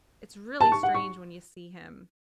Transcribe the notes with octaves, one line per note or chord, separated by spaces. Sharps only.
A5
C#6
F#5
C#6